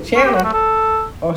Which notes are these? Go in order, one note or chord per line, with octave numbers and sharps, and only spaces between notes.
C#4
G4
F#4
A3
A4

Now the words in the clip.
channel or